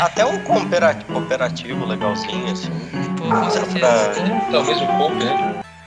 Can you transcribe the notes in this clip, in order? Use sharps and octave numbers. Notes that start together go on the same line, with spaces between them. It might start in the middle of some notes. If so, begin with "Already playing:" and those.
F#2 G#4
D3 G3
G#2
E3 G#3
E2
C#3 F#3
A2 A4
F#3
E2
C#3 F#3
A2
F#3
A#2 A#4
G#4
F3 G#3 A4
G4
A#2 F#4
F4
F#3
G4
A2 F#4
G4
F3 G#3